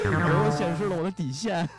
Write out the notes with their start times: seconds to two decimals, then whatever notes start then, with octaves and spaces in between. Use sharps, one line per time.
0.05 G2
0.12 D#3
0.19 F3
0.27 D3